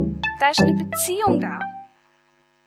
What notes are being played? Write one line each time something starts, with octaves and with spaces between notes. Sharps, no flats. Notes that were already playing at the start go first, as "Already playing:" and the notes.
Already playing: D2 C#3 E3 G3 C#4
A5
G2 E3 G3 C#4 A5
E5
A2 F#3 B3 D4
G5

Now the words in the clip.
Da ist eine Beziehung da.